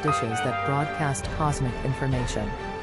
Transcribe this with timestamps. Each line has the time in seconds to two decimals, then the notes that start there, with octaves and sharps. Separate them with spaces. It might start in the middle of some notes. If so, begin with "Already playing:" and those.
0.03 F#5
0.08 F5 D#6
0.30 F#5
0.50 F5